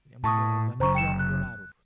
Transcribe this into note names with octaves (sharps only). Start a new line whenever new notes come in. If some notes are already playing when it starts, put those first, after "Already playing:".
A2 A5 C#6 D#6
F#1 F#2 C5 A#5 C#6
G5 C#7 E7
F#6